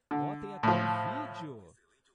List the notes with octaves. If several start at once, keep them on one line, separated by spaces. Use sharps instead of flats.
D3
A2 F3